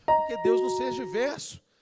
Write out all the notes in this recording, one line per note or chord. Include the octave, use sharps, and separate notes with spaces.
D#5 A#5
F#4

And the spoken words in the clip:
porque Deus nos fez diverso.